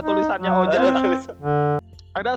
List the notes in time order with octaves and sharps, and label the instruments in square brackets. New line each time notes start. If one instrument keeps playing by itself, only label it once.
[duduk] D#4
F#3
C4
D3